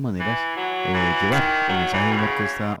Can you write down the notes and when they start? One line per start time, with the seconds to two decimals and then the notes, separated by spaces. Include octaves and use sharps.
0.20 E3
0.57 F#3
0.94 E3
1.31 D#3
1.68 F#3
1.93 E3
2.12 B2
2.18 C#3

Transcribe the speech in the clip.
maneras eh, llevar el mensaje de una orquesta